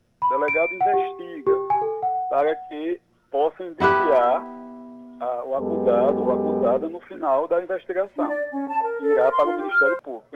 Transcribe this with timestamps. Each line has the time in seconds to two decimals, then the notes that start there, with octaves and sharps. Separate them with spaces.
0.22 B5
0.48 D7
0.81 F#5
0.94 G4
1.47 G4
1.70 G#5
1.82 A4
2.03 F#5
3.80 B3 E4 G4 B4
5.59 F#2 G#3 B3 G4 A4 B4
8.17 D4
8.29 D5
8.51 C#4
8.69 A5
8.83 A#4
9.02 A4
9.19 A#4
9.32 C6
9.45 F4
9.58 G4
9.71 F6
9.84 C5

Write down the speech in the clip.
O delegado investiga para que possa indiciar a, o acusado ou acusada no final da investigação, que irá para o Ministério Público.